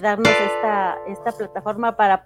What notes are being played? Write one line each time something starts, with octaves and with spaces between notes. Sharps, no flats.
F4 A4 B4 D5 F5